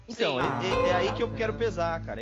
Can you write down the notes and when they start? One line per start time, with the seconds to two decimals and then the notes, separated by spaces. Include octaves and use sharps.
0.41 A#2 C#3 A#3 C#4
0.71 G#1 F#2 A2 B4 C5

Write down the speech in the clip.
Então, Sim. é, é- é aí que eu Ah, quero pesar, cara.